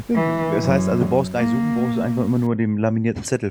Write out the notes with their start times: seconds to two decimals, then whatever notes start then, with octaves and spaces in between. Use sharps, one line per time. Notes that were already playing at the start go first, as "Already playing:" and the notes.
0.14 E3
0.62 F#2
1.36 A#3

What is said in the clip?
Das heißt also, du brauchst gar nicht suchen, brauchst einfach immer nur dem laminierten Zettel